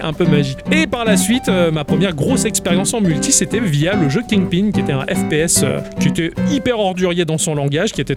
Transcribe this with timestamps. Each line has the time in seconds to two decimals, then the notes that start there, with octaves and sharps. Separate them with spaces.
0.24 C3 F#3 A3 C4 D5
0.65 C3 F#3 A3 C4
1.06 C3 F#3 C4 E5
1.20 F#5
1.34 G5
1.47 C3 F#3 C4
1.88 E3 G3 C4
2.28 E3 G3 C4 D5
2.69 D3 G3 C4
3.04 D5
3.10 D3 G3 C4 C5
3.51 B2 A3 C4
3.92 B2 A3 C4 F#5
4.33 A2 G3 B3
4.74 A2 G3 B3 G5
5.14 A2 G3 C4 F#5
5.56 A2 G3 C4 E5
5.96 B2 F#3 B3
6.37 B2 F#3 B3 C5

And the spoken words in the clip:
un peu magique. Et par la suite, euh, ma première grosse expérience en multi, c'était via le jeu Kingpin, qui était un FPS euh, qui était hyper ordurier dans son langage, qui était